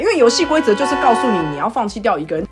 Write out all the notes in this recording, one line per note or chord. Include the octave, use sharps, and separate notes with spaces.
C#4 B4
F#4 A5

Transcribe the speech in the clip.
因为游戏规则就是告诉你你要放弃掉一个人。